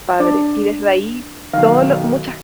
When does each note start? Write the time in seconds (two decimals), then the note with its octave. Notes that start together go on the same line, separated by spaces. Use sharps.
0.20 D4 D5
1.54 B1 D#3 F5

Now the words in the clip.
padre. Y desde ahí todo muchas